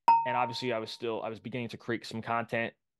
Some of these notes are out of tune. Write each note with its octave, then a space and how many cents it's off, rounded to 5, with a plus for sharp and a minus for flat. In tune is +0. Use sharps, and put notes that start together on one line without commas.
A#5 -20